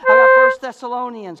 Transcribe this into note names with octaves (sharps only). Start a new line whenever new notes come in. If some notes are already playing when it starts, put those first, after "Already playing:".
C5